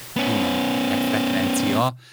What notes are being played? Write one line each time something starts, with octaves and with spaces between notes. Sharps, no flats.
B3 C#4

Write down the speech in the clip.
minden frekvencia,